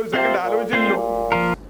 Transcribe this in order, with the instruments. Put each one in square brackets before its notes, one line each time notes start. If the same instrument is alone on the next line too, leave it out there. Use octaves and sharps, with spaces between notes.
[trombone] C3 [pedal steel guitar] C4 F4 C5
[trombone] A#2
[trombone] A#2 [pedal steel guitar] C4 F4 C5
[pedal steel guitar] F3 A#3 F4 A#4